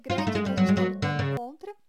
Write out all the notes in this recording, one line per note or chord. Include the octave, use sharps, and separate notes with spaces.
F4
D#4
A3
G#3
G3
F#3
G#3
F#3
D3
C#3